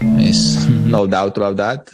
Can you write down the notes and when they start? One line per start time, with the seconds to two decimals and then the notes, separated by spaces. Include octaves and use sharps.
0.01 C3 A3
0.11 C#3
0.23 D#3
0.33 E3
0.45 D#3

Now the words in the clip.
is no doubt about that.